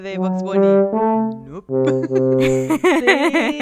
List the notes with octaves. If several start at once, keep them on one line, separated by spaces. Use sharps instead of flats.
F#3
G3
A3
C3
C3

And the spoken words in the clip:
de Bugs Bunny. Nope. Sí.